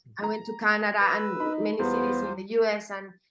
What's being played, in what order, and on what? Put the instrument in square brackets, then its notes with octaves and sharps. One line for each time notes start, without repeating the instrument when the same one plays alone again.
[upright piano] A#5
[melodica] B4 E6 [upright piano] A#6
[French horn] D#4 [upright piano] B5
[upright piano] E2 G3 [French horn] B3 [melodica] F4 C5